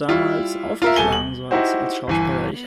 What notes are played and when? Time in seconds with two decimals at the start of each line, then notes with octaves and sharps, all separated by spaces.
0.09 G3 E4 F4
0.82 F4 A#4 E5
0.96 D#1 A4 G#5 G7
1.12 F#7
1.51 D#4 E4 F#4 G4 C5
2.07 G1 E3 G#5